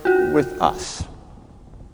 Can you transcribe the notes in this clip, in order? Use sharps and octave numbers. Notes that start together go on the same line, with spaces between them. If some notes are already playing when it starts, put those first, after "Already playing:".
F4 F#4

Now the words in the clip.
with us